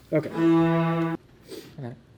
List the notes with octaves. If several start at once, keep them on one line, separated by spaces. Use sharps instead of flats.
E3